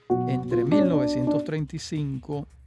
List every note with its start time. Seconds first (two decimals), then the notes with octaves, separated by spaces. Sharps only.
0.10 B2 F#3 F#4
0.51 F4
0.72 D4
0.79 C#4
0.93 D4
1.27 D4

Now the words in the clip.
entre 1935